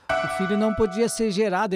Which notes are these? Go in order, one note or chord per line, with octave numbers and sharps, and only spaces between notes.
E5 F#5 D6 E6 F#6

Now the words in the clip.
O filho não podia ser gerado,